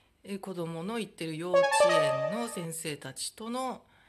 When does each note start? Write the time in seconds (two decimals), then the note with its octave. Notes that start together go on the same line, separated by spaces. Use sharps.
1.54 C#5
1.63 G#5
1.71 A5
1.80 D5
1.89 D#5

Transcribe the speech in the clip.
え子どもの行ってる幼稚園の先生たちとの、